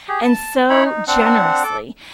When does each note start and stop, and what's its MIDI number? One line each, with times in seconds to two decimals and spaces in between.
0.09 0.20 67
0.09 0.20 68
0.23 0.54 81
0.70 0.84 63
0.70 0.84 64
0.70 0.84 73
0.70 0.84 83
0.84 1.04 63
1.07 1.63 60
1.07 1.63 62
1.07 1.63 78
1.63 1.77 69
1.63 1.77 86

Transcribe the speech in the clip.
and so generously.